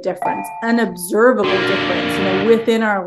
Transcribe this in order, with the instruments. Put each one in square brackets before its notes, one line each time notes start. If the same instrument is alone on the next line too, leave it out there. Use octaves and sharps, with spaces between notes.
[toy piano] F5 A5
[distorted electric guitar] D3 A#3 [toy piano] F#4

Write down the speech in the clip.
difference an observable difference you know within our